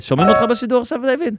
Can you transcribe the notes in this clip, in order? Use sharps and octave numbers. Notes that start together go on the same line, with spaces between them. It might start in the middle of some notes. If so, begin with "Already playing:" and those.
C#5 D#5 F#5 E6